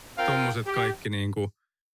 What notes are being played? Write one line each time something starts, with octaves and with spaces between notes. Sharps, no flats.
C4 F4 A#4 F5 G5
G4